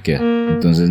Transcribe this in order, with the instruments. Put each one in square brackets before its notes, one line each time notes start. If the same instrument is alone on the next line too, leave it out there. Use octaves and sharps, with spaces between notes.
[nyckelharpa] A#3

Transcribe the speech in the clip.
queda entonces